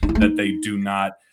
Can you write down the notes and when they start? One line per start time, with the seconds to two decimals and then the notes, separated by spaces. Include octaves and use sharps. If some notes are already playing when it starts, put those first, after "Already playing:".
0.03 D4
0.09 E4
0.15 A3
0.21 D#4